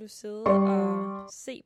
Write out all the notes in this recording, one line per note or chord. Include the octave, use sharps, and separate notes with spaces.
G3 D5 C6 C#6